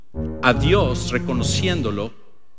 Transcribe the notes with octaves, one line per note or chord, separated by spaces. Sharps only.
D#2
B1 E2 A2 C#3
F3
G1 D2 G2 C#3
D#2